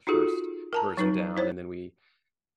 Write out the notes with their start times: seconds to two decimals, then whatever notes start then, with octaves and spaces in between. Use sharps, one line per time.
0.07 D#4 F4 F#4 G#4 A4
0.73 A#4 A5 A#5
0.97 F#3 D#4 B4
1.37 E4 C5 C#5